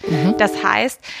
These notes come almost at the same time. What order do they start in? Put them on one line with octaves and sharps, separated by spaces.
G4 A4 D#4 F#5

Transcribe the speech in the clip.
Mhm. Das heißt,